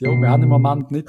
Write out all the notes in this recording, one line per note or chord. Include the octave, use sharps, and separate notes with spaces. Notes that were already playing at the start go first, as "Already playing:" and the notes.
B2 A#3 C7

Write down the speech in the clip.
Ja, wir haben im Moment nicht.